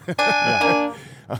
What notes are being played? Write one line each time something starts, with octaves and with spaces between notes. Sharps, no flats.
D4 G#5
A#3 D4